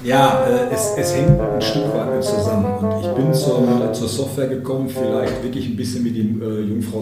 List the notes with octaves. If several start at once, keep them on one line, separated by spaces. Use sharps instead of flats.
C4
C4
B3
A3
G#3
F3
A2
G#2
A2
G#2
A2
C3
G#3
A3
B3
A3
F3
B2
C3
D3
C3
B2
A2
C3